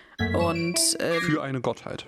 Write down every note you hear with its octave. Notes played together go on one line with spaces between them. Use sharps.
F#2 A3 A#3 G#6 B6
G2 C#5 E7
D7
E4
D6 G#6 A#6 C7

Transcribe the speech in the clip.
Und, ähm, für eine Gottheit.